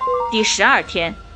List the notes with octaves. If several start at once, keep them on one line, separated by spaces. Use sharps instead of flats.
C6
B4
D6
A#5